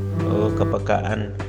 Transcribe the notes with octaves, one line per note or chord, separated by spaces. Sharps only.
E3